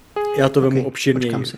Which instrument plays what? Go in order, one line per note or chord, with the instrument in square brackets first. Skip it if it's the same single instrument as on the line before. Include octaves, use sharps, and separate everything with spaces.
[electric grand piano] G#4